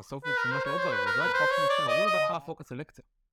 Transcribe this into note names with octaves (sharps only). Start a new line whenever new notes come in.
B4
A#4
C5
C#5
C5
B4
A#4
B4
C5
C#5
D5
D#5
D#5